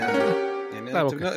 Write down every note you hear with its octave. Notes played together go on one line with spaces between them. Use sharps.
F#5
A#4
C#4
G4